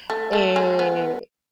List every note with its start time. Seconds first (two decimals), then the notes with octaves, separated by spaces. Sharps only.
0.10 A3
0.33 A3
0.56 G#3
0.79 B3